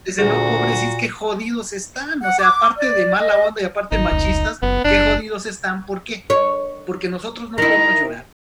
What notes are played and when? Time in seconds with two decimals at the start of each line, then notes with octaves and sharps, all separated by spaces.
0.19 D2 A#2 F#4 G#4
2.22 F#5
2.40 D6
2.77 D5
3.19 D#5
3.92 G#1 D#4
4.11 F1 C#2
4.62 F#1 B3
4.84 F#1 D4
6.30 C#5
7.58 D#3 E4 A#5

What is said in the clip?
dicen, no, pobrecitos, qué jodidos están. O sea, aparte de mala onda y aparte machistas, qué jodidos están. ¿Por qué? Porque nosotros no podemos llorar.